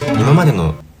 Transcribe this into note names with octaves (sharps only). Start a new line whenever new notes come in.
D3
C#4
A2
C#3
F3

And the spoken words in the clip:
今までの